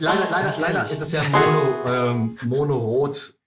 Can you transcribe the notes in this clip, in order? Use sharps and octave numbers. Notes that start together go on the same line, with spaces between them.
G#3 A3
B3 E4 F#4 G#4 C6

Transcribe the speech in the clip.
Leider, leider, leider ist es ja Mono, ähm, Mono-Rot.